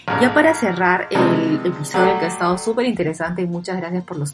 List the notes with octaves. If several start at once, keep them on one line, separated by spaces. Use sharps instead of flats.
A1 G#2
C3 E3 F3 G#3 D4
F#3 G3 A3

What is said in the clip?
Ya para cerrar el episodio que ha estado súper interesante y muchas gracias por los